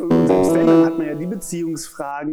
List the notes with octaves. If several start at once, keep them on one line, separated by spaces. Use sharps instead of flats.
E2
F#2
E3
E3